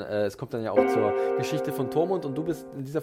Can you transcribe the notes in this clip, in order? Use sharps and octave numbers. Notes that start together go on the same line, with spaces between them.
A#3 C4 G4 A#4 C5 F#5